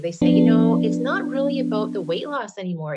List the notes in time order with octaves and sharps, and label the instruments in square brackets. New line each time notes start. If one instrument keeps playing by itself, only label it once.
[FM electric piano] F3 B3 D4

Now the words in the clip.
They say, you know, it's not really about the weight loss anymore.